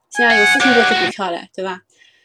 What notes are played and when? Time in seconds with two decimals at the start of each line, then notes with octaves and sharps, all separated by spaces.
0.17 G#5
0.30 F#5
0.60 G4 C#5 F#5
0.91 A2 F#4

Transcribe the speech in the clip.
现在有四千多只股票嘞，对吧？